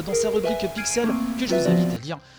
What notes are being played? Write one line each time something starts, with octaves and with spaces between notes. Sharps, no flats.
G#4 A#4
B4 E5 G#5
F6 G#6 C7 D7 D#7
A3 A#3 C4
F#3 C4 F4 B4 E5
F3 B3 C4 F4 F#4 D5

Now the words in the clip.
dans sa rubrique Pixel que je vous invite à lire